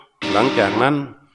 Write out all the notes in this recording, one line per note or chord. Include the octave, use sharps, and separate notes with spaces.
D#3 G3